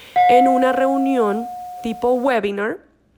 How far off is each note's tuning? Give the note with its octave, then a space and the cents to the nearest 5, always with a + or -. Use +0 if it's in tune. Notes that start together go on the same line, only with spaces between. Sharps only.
F#5 -45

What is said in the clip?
en una reunión tipo webinar